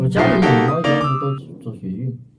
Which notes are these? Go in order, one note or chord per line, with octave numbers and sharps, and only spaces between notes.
B1 A#2 F3 A3 D#4 C7
A#3 D#4 F#4 G4 A4
D#6
A#3 D#4 D5 F7
D6 E6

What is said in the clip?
我家里养的猫一般不都做绝育？